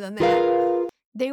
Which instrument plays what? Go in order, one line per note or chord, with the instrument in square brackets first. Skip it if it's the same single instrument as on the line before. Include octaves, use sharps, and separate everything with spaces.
[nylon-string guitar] F4 G#4 A#4 B4 D#5 F5